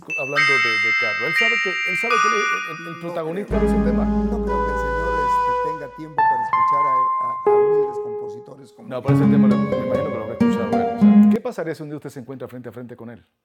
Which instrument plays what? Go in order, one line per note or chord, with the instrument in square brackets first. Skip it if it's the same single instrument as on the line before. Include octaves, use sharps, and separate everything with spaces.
[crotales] E7
D#6 E6 G6 A#6 C7 C#7
A#6 D7 F7
D6 D#6 F#6 D#7
[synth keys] A1 G3 G#4 [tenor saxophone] G#3
[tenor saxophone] B4
[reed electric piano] A5
C6
G#4
[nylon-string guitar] C#3
G#3
C#5
C5
C#5
A#3
F5
G#3